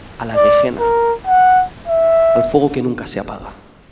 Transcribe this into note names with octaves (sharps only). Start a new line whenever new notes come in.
D5
A#4
F#5
E5